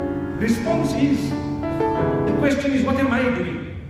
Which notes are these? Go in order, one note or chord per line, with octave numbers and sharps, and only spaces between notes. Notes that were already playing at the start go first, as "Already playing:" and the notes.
Already playing: F#2 D3 G3 C#4 D4 F4
C#2 C#3 F#3 A3
D4
E4
A4
D2 C3 E3 G#3 E4
D4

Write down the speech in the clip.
response is, the question is, what am I doing?